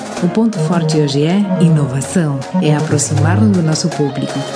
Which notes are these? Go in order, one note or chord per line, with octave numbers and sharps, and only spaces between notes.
D#3
F#3
D#3
F#3
D#3
F#3
D#3
D#3
A#2
G#2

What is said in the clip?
O ponto forte hoje é inovação, é aproximar-nos do nosso público,